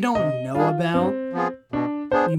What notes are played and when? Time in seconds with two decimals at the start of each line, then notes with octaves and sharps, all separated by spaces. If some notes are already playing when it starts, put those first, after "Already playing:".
0.15 C3 D#5
0.55 G3 D4 F4 G#4
0.94 G2 C4
1.33 F3 B3 F4 G#4
1.72 B2 D4
2.11 B3 D4 G#4 C5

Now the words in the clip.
don't know about, you